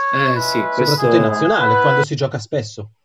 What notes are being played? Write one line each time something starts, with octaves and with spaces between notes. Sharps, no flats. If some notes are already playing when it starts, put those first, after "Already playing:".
Already playing: C#5
G#3 C#4 E4 B4
G#3 B3 E4 G#4
G#4
B3 E4 B4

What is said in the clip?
Eh sì, Soprattutto in questo... nazionale, quando si gioca spesso.